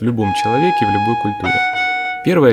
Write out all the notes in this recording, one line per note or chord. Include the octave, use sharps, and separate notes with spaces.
G#5
F#5
F#5